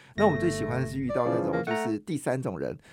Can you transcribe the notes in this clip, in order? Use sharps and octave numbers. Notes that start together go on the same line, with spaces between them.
G1 A3 A#6
D5
C#3 E3 F3
A#3
A3 F#5 A#5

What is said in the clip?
那我们最喜欢的是遇到那种就是第三种人，